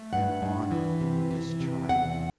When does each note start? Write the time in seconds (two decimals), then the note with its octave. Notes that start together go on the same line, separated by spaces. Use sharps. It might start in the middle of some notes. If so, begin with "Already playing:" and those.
Already playing: A3
0.13 G2 F#5
0.42 G2
0.71 E3
1.01 C3
1.31 E3
1.60 C3
1.89 E2 F#5